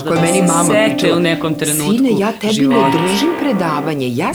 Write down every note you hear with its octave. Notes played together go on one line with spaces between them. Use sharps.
F3 C4 D4 D5 E5
C2 C#4 A#5 D6 B6